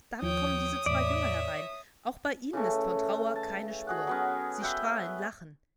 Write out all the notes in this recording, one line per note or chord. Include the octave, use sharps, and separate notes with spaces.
D#2 F3 C#5 G5 D#6
E2 A2 C#5 D5 E5
C#3 E3 A3
A5
F#4 G#4 F#5
F#3 B3 C#4
B4 E5 F#5 G5